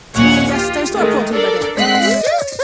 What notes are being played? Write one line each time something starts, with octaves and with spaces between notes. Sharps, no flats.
A#1 D#2 A#2 C#5 F#5 G#5
F4 G4
D#3 G#3 A3
D4 A4 A#4 D5
G#3 C4 F#6 B6 C7